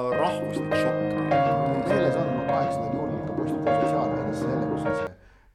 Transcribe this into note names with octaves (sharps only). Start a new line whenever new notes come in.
G#1 C5 D#5
G#1
D#3
D#3
G#1 C5 D#5
G#1
G#2
G#1
C#3 C#5 F5
D#2
C#3
F1
C#3 C5 D#5
F1
F1
C#3
G1 C#5 F5
F2
G1
D#3
G1
G1
D#3
D#3
D#2 C#5 F5
D#3
F1
F1
F1
D#2
F1
D#3
A#4 C#5